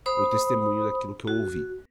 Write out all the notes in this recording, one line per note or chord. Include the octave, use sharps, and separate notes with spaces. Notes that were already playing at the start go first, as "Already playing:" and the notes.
C5 B5 D#6
F#4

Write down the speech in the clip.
eu testemunho daquilo que eu ouvi.